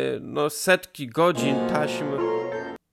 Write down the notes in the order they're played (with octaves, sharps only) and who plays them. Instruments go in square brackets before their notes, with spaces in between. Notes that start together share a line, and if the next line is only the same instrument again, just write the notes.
[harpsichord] B1 A#2 G#3 [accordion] F3 F#3
[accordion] B2 A#5 C6 [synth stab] F4 A4 C#5
[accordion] F#2 B2 G6 [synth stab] A4